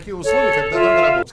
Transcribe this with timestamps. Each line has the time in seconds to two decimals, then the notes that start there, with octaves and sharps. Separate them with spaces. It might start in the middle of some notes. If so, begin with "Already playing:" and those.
0.25 A4 C#5
0.74 F4 E5 F5